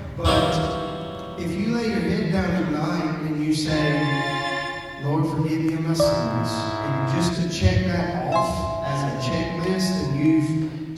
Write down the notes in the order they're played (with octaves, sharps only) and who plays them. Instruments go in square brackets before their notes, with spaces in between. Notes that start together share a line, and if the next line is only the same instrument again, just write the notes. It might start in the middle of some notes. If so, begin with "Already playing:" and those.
[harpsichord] E3 F#3 G3 A#3 C#4 F4
[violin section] C#4 F4 A6
[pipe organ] G#2 [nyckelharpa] E4 [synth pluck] D5
[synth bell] E5 G#5 C6